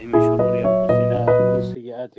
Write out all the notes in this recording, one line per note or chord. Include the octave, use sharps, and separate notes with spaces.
A#2 E4 G#4
F#3 B4 D#5
F#3 C#5 E5
A#2 B4 D#5
A#2
B4 D#5
F#3